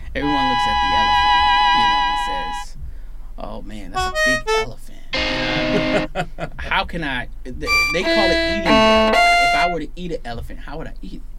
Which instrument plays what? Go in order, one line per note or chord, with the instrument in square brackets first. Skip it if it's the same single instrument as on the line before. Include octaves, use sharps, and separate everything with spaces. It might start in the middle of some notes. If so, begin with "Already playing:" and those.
[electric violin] G#5 B5
[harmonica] F#4
D#5
A4
[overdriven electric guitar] C4 D#4
[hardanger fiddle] D6
E4
A3
F5